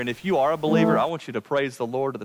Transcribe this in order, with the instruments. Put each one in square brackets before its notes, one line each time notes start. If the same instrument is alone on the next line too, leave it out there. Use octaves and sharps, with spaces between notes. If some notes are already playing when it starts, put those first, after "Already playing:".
[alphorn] E3 [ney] A3